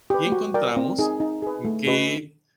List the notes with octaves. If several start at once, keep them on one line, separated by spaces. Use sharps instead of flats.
G4 B4
F#4
A#4 D5 G5
C4
D#4 G#4
D#4
G#4 B4
A3
C#4 F#4 B4 D#5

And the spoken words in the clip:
Y encontramos que